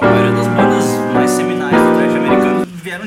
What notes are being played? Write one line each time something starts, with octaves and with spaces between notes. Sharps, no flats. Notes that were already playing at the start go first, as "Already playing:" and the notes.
A#2 G3 A#3 D4 F#4
G#3 B3 D#4 G4 C5
F#3 B3 D4
F3 A#3 D#4 G4 B4
G3 B3 D4 F#4